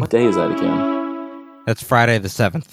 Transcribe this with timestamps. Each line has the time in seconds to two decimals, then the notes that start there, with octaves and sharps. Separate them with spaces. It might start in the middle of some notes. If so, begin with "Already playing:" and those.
0.20 E4 G#4
0.54 C#4 E4